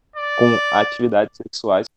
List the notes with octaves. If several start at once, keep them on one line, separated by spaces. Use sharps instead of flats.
D5